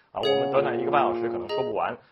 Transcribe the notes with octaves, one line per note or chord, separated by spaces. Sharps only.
C#3 G#4 C#5 F#5
A#2
G#4 D#5 A#5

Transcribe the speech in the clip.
啊，我们短短一个半小时可能说不完。